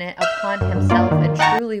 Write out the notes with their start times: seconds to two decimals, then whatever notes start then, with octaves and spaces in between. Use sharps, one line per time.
0.21 E5 E6 F6 G6
0.61 F#2
0.76 G2
0.90 A#3 F4 D5
1.11 D#3
1.39 D#4 F#5 G5 A5 A#5 C#6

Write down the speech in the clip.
it upon himself and truly